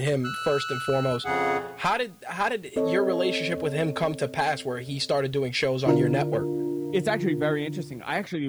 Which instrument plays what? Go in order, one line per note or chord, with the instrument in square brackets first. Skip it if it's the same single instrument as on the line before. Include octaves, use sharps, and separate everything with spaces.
[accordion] E6 F#6
F2 C#3 G#4 F#5
[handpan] C4 A4 C#5 D#5
[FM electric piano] D3 D4 E4 F4 A#4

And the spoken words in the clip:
him first and foremost. How did how did your relationship with him come to pass, where he started doing shows on your network? It's actually very interesting. I actually